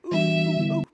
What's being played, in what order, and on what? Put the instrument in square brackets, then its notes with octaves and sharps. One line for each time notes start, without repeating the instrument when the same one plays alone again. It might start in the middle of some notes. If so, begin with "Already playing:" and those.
[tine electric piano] E3 G3 B3 D4 F#4 [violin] E5
[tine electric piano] D3 G3 B3 E4